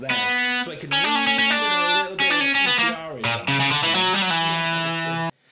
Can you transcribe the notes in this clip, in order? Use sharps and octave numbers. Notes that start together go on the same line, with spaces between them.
B3
C#4
D4
C#4
C#4
C#4
D4
C#4
D4
C#4
C#4
B3
A#3
A#2
C#3
C#3
D3
E3
F#3
G3
F#3
E3